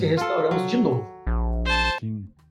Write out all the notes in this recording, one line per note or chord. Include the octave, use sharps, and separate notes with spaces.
F4 A4
F#3
A#1
C5 A5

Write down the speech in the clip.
que restauramos de novo. Sim.